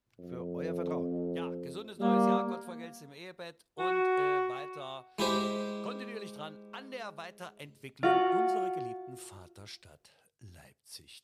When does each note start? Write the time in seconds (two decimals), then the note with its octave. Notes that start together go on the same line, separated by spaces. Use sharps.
0.19 F2
2.00 G3 A#3
3.79 F#4
5.19 G#3 E4 G4 C5
8.03 F4 F#4